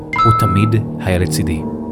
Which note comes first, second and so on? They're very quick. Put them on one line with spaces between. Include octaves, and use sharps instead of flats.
C7 B5 E6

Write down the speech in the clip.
הוא תמיד היה לצידי.